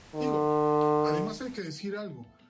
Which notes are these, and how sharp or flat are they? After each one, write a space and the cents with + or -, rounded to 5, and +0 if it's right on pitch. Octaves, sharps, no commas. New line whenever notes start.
D3 +40